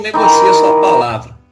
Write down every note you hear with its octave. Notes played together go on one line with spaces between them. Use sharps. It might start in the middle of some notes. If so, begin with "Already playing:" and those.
D#3 E3 D#4